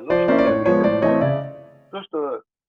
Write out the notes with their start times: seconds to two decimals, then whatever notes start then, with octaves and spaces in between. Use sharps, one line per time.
0.10 F3 C5 D5
0.28 A#3 C#4 E4 C5 D5
0.38 D5
0.47 A2 C#5
0.66 F3 G#3 B3 C#5
0.83 A2 C5 D5
1.02 E3 A3 C4 C#5 D#5
1.20 C#3 D5 E5